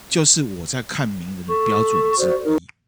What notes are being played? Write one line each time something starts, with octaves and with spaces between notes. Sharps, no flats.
A4 C#6
F#4 C5 D5
D#4 A#4